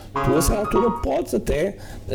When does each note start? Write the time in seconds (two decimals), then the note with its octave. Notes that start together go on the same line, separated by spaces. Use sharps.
0.16 C#3 C6 D#6
0.36 C#6 F6
0.64 D#6
0.76 A#5 C#6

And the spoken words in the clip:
tu a essa altura podes até